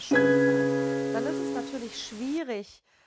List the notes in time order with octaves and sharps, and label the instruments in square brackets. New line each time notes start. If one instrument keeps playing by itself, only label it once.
[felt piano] C#3 B4 G#6